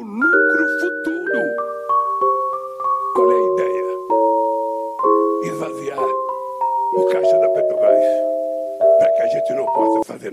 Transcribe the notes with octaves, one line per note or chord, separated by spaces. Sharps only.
F6
D#4 G4 A#4 C#5 F#6
G4 A#4 D5 G6
D6
C#6
G4 C5 C#6
D6
D6
C#6
F#4 A#4 C#5 C6
E4 A4 C#5 A#5
C6
E4 G#4 C5 C#6
G4 C5 C6
B5
A#5
F#4 A#4 C#5
E5
D#5
D#5
D#4 G4 C5 E5
G4 A#4 D5 E5
A#5
E4 A4 C#5 A5